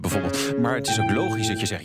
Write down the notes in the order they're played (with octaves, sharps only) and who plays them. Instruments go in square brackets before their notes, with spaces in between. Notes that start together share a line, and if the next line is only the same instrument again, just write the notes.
[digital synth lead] C#3
[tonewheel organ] A2 [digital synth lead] G5